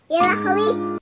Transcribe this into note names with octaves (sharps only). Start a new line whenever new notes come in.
G#2 D6
D4
F4